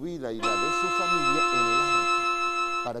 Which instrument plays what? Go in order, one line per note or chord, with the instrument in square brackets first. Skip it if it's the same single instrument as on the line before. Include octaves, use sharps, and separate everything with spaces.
[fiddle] F4 E6